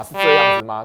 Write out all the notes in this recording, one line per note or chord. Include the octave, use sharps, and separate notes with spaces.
G3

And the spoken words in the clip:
是这样子吗？